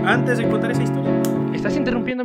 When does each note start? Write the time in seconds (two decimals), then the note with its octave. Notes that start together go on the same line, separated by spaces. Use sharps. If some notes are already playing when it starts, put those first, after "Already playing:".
Already playing: C#3 F#3 A3 C#4 E4
0.13 C#3
0.44 F#3 A3 C#4 E4
0.74 C#3
1.05 F#3 A3 C#4 E4
1.36 C#3
1.66 F#3 A3 C#4 E4